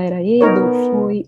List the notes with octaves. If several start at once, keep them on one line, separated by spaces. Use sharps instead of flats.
B3 D#4 A#4 C#5